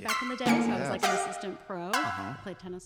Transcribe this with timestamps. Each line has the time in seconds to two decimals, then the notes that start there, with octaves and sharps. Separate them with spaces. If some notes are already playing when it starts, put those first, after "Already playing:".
0.08 C6 E6 B6
0.46 D3 A#3 G#5 C#7
1.03 G4 D#5 F5 D6 F#6
1.93 F5 B5 E6 F#6 G#6